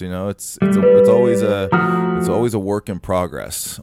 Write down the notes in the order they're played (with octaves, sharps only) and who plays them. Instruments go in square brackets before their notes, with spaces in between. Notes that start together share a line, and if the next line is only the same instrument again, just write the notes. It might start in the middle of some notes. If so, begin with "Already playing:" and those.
[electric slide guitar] G3 A3
[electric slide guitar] G3 [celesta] B4
[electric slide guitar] F3 A3 F#4 [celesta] A#5 D#6 F6